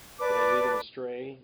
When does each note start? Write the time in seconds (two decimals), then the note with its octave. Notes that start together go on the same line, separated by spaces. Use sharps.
0.20 B4 D5 A5 D6